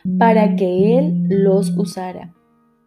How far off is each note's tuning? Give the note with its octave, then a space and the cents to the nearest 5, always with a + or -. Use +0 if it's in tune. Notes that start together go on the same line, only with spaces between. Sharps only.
F#3 -10
F3 +0
F3 +5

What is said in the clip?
para que Él los usara.